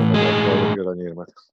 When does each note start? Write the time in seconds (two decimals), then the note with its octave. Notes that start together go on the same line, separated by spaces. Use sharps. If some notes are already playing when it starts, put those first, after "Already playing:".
Already playing: A2 E3
0.14 G#3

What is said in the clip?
a magyar bajnoki aranyérmet.